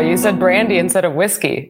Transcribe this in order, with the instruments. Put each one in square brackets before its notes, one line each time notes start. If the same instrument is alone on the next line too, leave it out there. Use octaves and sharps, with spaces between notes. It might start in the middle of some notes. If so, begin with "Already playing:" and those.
Already playing: [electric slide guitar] A2 F#3 B3
C#5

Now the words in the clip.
You said brandy instead of whiskey.